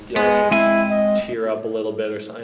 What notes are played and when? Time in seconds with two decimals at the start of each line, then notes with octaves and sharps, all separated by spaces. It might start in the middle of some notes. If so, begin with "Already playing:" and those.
0.16 G#3 B3
0.51 G#3 C4 E4 G#5
0.91 D#5